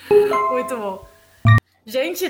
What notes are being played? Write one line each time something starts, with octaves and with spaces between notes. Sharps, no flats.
G#4
E5 C6
A2 D6 A#6